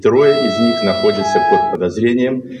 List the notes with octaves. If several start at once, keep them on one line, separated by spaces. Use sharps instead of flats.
E5
G#5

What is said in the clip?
трое из них находятся под подозрением.